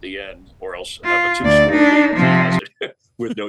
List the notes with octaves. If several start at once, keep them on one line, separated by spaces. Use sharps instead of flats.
F4
D2 D5
D4 D#4
C3 F3